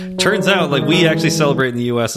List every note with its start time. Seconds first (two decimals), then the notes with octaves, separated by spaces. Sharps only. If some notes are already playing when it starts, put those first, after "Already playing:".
Already playing: F#3
0.18 F#3
0.32 G3
0.47 F#3
0.60 F3
0.71 D#3
0.82 G#3
0.93 E3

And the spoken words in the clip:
turns out like we actually celebrate in the U.S.